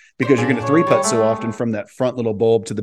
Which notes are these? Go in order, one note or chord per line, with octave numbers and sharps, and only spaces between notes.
C5 D5
A#2 D4 G#4
C#5
G3 C#4
G#3 A3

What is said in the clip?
because you're going to three putt so often from that front little bulb to the